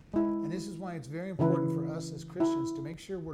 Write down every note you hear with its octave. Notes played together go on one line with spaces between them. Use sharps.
G#3 E4
C#3 E3 E4 B4
E4